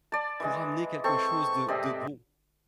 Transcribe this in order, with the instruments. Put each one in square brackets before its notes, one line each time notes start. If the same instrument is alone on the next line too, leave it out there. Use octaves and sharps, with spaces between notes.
[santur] D5 A5
[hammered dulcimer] E3 G#3
[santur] C4 A4 [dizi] C#6
[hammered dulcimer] C3 G#3 C4 [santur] D5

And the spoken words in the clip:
pour amener quelque chose de, bon,